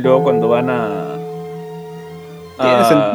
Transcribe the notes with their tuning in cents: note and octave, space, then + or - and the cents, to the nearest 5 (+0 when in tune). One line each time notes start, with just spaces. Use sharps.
E3 +0 A4 -25 F#5 -35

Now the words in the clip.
luego cuando van a. A-